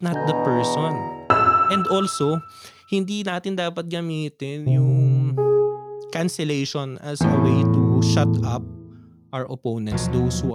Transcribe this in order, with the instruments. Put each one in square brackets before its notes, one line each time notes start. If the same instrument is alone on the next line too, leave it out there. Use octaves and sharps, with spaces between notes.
[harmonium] E2 A#5 [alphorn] B2 [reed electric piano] D3 G#5 G6
[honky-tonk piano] E6
[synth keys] C3
G#4
[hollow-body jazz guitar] E2 A2
[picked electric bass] D#2 B2 F3 F#3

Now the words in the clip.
not the person. And also, hindi natin dapat gamitin yung cancellation as a way to shut up our opponents, those who